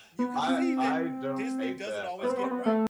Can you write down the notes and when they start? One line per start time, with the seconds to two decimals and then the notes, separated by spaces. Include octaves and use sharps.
0.19 B3
0.48 C4
2.23 B3
2.29 C4
2.37 B3
2.44 C4
2.51 B3
2.66 A3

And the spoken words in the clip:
you can I, see that I don't Disney doesn't that always get it right.